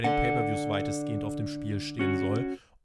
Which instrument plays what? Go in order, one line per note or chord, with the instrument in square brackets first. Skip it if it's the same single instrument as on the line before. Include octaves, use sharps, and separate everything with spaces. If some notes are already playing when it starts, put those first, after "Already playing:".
[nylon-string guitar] D3 [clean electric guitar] A4 F#5
[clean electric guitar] C#4 F#4